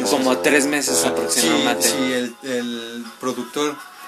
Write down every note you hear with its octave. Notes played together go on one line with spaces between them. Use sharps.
G2
G#2
F2
E2
E2
F2